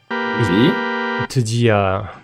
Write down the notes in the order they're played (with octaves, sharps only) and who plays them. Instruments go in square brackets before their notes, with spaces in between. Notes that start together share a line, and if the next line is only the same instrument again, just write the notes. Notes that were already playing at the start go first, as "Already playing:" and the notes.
[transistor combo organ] A#3 G4 B4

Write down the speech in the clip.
Oui. Il te dit euh,